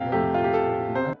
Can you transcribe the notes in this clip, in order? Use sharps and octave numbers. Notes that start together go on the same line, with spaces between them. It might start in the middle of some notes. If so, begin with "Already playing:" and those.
Already playing: F2 C3 F5 G5
F2 C3 A3 G4
F4
G4
A4
C3 C5